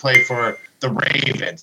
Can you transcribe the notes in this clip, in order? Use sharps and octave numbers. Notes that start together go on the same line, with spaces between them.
C7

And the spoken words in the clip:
play for the Ravens.